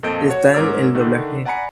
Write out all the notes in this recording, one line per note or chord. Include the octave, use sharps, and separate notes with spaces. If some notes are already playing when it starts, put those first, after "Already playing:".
F2 A#2 A4 D#5 G6 D7
F#4 C#5
G#2 C#4 A#4 D6 E6
D3 D#3 A3 D4
D5 F#5 G#5 A#5 B5 C#7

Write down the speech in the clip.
está el, doblaje